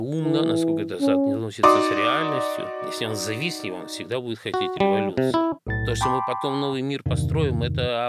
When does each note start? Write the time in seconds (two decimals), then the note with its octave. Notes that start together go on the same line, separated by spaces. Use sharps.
0.24 E3
1.01 C#4
1.63 D#4 F#4 D5 C6 D6 D#6
4.54 F#4
4.80 G3
5.17 C3
5.34 E4
5.67 B1 A2 A6
6.01 G5 A5 B5 C6 D6
7.06 E2 G2 C3 D#3